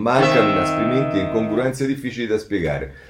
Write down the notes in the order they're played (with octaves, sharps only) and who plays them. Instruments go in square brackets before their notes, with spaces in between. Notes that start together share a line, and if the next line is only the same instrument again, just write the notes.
[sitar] D#3 C4 E5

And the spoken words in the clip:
mancano inasprimenti e incongruenze difficili da spiegare.